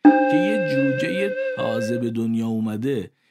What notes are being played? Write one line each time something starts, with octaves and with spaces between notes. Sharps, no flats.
D4 C5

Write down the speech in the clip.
که یه جوجه تازه به دنیا اومده